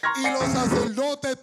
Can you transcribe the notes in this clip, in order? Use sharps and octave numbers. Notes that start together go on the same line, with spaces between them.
A#5 C6 C#6 F6 G#6 A#6
D5 F#5 G#5 C7 C#7
A1 E2 C3
E1 F2 G#2 B3